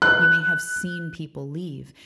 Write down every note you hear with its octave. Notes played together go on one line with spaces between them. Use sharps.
F#6